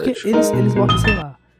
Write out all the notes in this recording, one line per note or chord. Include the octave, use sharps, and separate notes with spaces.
G#3 D#4 A#4
B2
B2
A1 D#6 G7
A6 E7